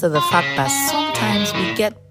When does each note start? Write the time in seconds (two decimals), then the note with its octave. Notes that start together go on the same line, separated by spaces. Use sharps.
0.16 F4
0.32 C#3
0.66 C#4
0.89 D#4
1.15 A#2
1.32 G#3
1.55 A2